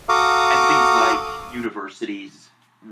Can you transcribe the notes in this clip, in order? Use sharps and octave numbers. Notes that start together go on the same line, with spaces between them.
F#4 A4 F5 A#5 D6 D#6